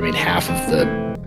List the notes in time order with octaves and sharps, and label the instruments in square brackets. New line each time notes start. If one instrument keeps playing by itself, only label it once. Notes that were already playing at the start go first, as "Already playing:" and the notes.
Already playing: [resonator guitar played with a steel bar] G#3
D#3
C4
[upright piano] A#3
[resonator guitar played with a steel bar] E3 [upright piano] A3